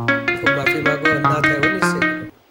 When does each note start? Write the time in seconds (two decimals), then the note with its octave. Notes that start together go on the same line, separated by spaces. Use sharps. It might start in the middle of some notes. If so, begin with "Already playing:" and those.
Already playing: A#2
0.08 C#4
0.28 F4
0.46 C#4
0.66 F4
0.86 C#4
1.05 D#4
1.25 C#3
1.44 D#4
1.63 D#4
1.82 F3
2.02 D#4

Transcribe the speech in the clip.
ખૂબ માફી માગો અને ના થાય એવો નિશ્ચય કરો.